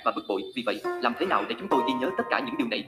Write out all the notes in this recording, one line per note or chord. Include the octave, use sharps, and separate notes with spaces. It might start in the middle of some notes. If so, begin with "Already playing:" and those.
F4
D#5 A#5 C6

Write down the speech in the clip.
và bực bội. Vì vậy, làm thế nào để chúng tôi ghi nhớ tất cả những điều này